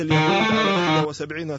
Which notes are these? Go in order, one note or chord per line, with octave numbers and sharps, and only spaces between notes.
D#3
G3
A3
A3
G3
F3
D#3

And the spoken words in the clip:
اليهود على 71